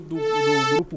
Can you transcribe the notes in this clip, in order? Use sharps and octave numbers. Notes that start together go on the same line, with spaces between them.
A4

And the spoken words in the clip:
do, do Grupo